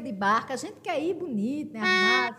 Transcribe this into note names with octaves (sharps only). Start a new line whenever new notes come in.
F#4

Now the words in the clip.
de barco, a gente quer ir bonito, né? Armado,